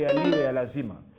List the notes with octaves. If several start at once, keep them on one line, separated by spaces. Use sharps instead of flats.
C#5
D#4
D4
D5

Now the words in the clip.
yaliyo ya lazima